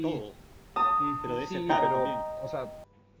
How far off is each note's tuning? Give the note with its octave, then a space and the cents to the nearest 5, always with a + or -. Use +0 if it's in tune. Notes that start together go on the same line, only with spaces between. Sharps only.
A5 +40 D#6 +0
D#5 +0 G5 +0 A#5 +0